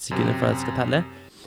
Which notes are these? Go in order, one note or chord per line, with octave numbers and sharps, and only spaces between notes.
F#2 C3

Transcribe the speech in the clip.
sekunder for at det skal telle.